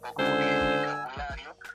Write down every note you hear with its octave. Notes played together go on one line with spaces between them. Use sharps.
C#2 D3 C5 G#5 E6